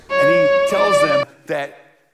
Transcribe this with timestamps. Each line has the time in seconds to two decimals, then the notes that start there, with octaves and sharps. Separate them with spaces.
0.10 C#5
0.72 D5